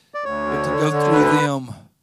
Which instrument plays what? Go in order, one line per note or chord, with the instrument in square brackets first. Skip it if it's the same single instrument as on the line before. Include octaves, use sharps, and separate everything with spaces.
[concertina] D5
[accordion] D2 [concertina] C#5
[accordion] D3
D3
D3
[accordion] D2 [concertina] B4